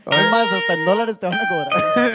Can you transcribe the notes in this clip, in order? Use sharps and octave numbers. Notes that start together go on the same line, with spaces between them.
A#4
G5
D#5